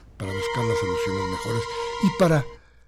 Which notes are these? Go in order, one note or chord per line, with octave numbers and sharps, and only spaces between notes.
A#4 B5 C6